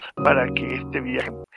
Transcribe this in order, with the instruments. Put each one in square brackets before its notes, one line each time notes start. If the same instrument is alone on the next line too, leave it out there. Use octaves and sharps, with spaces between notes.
[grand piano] D#2 C#3 F#3 D#6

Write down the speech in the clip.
para que este viaje,